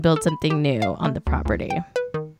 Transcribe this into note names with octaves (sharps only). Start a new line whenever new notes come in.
A4
B5
G4
F5
A3
D2
C#2
G5
B4
D#3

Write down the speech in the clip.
build something new on the property.